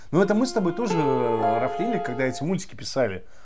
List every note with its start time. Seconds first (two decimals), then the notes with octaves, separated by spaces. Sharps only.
0.18 F4
0.90 G#4 A4
1.39 F5 G#5 A5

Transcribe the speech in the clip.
Но это мы с тобой тоже э, рафлили, когда эти мультики писали